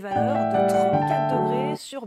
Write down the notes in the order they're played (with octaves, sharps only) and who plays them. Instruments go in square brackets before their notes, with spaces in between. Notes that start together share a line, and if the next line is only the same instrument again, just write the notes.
[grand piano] G5
A2 D5 F#5
E5 G5
G3 D5 F#5
D5 F#5
D3 G5
A5
E5 G5
F#3 A3